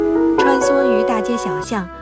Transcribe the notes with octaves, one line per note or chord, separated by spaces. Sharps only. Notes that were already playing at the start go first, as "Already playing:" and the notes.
Already playing: E4 G#4
A#4
F#4 B4
C#5
F#4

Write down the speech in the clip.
穿梭于大街小巷。